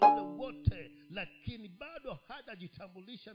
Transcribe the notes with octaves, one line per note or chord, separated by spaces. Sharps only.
D3 G#5